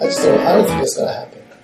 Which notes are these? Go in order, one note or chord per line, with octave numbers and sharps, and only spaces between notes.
C#4 C#5 C#6
C4 D#4 A4 D5 F#5
A#4 E5
F#3 B4
E2 A2 E3 G#5 D6